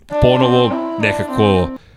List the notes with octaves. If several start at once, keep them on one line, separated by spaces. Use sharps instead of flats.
D4
C4
E4
D4
C4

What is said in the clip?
ponovo nekako